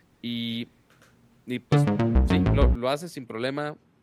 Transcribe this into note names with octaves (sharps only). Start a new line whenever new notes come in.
D3
G#2
A#2
C2
F#2
A1
B1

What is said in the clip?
Y, y pues sí, lo, lo hace sin problema,